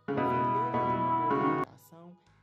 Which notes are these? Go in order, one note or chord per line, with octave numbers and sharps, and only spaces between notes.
C#3
B2 E4
B2
C#3 F#4
D#3